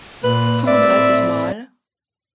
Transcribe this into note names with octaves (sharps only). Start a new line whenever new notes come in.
A#2 B4
A2 C4 D5 E5